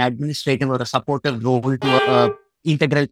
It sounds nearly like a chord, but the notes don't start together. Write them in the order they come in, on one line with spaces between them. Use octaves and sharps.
G#3 G4 A3